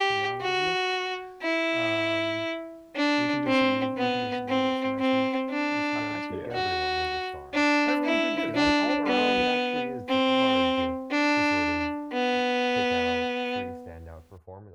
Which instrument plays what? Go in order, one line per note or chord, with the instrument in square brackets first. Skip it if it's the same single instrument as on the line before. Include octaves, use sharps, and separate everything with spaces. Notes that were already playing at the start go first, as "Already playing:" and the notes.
Already playing: [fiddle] G4
F#4
E4
D4
C4
B3
C4
C4
D4
F#4
D4
E4
D4
B3
C4
D4
B3